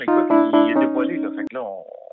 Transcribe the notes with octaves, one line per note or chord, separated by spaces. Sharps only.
D#4 F4
D4 E4
D4 E4
C#4 D#4